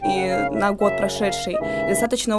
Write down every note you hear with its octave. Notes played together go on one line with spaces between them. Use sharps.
F#2 C#3 F#3 G5
F#5
F5
E5
F#2 C#3 F#3 E5
E5
F5
D#5
D#2 C#3 E3 G#3 E5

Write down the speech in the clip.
и на год прошедший, и достаточно